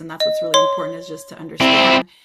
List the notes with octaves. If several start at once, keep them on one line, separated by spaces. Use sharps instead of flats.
D#5
C#5 C6
C4 E4